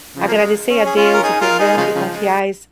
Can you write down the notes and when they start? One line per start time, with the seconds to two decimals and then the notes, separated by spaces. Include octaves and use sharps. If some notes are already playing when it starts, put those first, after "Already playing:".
0.16 C#3 F3
0.28 A#3
0.34 G#3
0.70 C#4
0.86 G#4
0.96 C#4 F4
1.14 A#4
1.23 D#4 G#4
1.41 F4 A#4
1.59 D#4 G#4
1.72 A#3
1.77 C#3 F3 G#3
1.95 C#3 F3
2.12 G#3